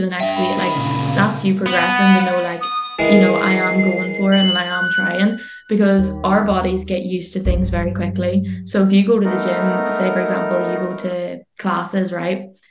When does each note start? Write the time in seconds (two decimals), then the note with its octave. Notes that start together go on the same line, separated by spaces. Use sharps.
0.20 D4 E5 G5
0.36 B5
0.58 D#4 A#4
0.74 A#2 C#3
1.07 A#3
1.66 B3
2.61 D#6
2.99 D#3 E3 G#3 C7
4.32 F#7
4.74 F#6
5.99 D#2
7.45 G2 F#3
9.25 A3 B3 D#4 A#4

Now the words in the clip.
the next weight, like that's you progressing to know like, you know, I am going for it and I am trying because our bodies get used to things very quickly. So if you go to the gym, say for example, you go to classes, right?